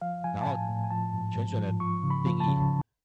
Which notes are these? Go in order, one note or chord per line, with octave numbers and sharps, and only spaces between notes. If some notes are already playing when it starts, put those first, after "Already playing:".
F3 F5
F3 G#5
A5
A2 G#5
A2
G#5
F3 A5
G#2
G#2
F3
F3 C#6
C#3
B5
F3
A5
C#3